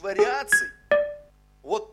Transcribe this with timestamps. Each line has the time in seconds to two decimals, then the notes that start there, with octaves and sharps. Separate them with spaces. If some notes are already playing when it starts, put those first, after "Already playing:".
0.19 G#4
0.52 G#6
0.91 D5